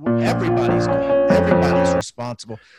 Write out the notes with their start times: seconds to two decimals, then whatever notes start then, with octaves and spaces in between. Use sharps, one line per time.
0.06 A#2
0.27 A#1
0.47 F4
0.69 A#1
0.88 C#4
1.09 C#4
1.30 F2
1.51 F2
1.72 C#4